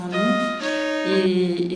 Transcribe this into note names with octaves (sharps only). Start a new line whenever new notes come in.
F4 D#5
D#4 C#5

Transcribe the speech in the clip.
en nous. Et,